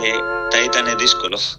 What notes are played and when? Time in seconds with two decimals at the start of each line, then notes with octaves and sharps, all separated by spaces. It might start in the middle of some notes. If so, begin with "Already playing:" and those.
Already playing: F4 A4 C#5
0.10 F6
0.55 F6
0.66 E6